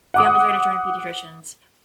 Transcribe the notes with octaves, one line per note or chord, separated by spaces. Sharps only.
F#5 D6 D#6